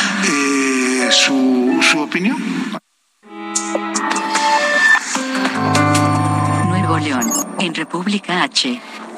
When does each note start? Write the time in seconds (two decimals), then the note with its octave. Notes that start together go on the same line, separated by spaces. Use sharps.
0.24 D6 F6
0.98 C#5 D5 F#5
1.67 E4 E5 G#5 E7
3.27 G#3 E4
5.52 G#2 D#3 F#5 C6